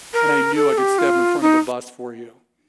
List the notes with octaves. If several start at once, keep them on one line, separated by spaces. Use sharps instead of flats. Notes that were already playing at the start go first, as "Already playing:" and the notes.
A#4
A4
G4
F4
D#4